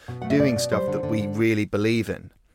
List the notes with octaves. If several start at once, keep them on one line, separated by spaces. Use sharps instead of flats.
B2
A3 F#5
E5
B2 D5
B2
G3 C5
D3
D3
D3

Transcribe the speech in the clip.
doing stuff that we really believe in